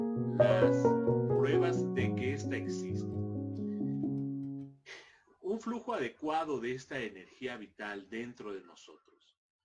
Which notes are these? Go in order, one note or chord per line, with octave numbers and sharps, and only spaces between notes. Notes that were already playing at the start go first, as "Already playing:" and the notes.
Already playing: A#3 G#4
B2
B2 D#5
C#5
C#4 B4
A#3 A#4
B2 A#4
B2 G#4
C#4 F#4
F#3
G#2
G#2
C#4
F#3
G#2
G#2
C#4
G#3
C#3
C#3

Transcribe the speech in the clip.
las pruebas de que ésta existe. Un flujo adecuado de esta energía vital dentro de nosotros